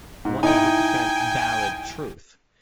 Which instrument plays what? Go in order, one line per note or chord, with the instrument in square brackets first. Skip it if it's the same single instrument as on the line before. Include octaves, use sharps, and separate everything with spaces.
[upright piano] G#2
[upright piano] D#4 E4 [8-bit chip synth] G5 G#5